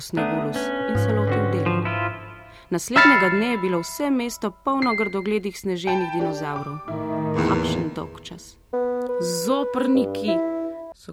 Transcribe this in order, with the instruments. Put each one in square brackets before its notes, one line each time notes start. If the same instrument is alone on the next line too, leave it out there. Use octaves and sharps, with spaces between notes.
[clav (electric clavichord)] A3 B3 D4 [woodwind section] E5 A#5 D#6
[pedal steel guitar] C#4 [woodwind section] B4
[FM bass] G#2 [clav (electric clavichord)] F3
[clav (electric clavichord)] D3 C4 F#4
[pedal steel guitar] F3
[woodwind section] F3 [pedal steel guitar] E4 F4
[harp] E5 B5 F6 A6 C7 C#7
C7
[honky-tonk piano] G5 A5 B5
D4 G4
D6
[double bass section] A2 D#3 [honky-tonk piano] E4
[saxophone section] E2 [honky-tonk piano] A#2
[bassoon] B3
B4
G2
E4